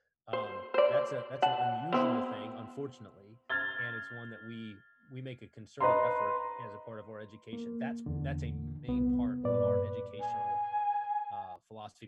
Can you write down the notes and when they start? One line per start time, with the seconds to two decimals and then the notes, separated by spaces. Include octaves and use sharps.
0.33 C5
0.74 C5 D5
1.42 F#5 A5
1.93 B3 C4 E4
3.50 F6 G#6 A6 G7
5.80 B4 D#5 A#5 C6
7.53 A#3
8.06 E2 D3
8.88 C2 B3
9.44 G2 A#2 B4 D5
10.19 G#5